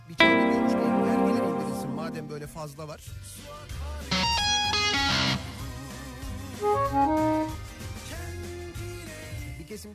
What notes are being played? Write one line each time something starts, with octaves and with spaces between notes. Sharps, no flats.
G3 A#3 C4 E4
F#3
A#5
G#5
G#4
C#4
C2
G#4
C#5
C#4
D#4